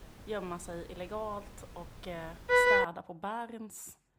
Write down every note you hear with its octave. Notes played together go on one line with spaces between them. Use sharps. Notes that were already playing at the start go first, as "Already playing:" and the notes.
B4